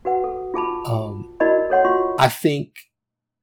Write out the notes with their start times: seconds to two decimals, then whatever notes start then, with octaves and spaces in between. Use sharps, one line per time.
0.05 F#4 B4 F#5
0.24 A4
0.54 F4 G#4 A5 B5
1.40 E4 F#4 A#4 D5 D#5 B5
1.70 A4 C#5 F#5 C6
1.85 F4 F#4 C6 C#6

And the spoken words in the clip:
Um, I think